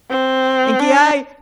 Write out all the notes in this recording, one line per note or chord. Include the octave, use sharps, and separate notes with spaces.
C4
D4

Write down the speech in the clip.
en que hay